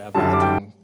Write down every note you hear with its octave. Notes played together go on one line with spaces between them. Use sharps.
F#2 D3 G3 A5
D6
G5